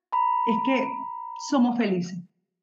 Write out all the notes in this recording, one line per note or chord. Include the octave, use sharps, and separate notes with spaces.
A#5 B5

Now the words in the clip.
es que somos felices.